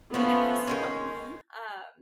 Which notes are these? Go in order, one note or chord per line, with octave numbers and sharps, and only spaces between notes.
F3 A3 B3 C#4 F4
D#3 G#3 C#4